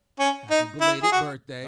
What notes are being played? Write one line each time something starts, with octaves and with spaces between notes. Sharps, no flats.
C#4
D#4
E4
G#4
F#4